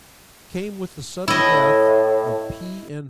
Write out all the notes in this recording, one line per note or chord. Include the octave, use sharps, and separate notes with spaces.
A2 E4 D#5